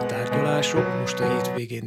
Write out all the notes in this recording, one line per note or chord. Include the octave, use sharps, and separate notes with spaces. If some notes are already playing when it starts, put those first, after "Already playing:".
Already playing: B2 G#3 B3 F#5
B2 G#3 B3
B2 F#3 B3
B2 F#3 B3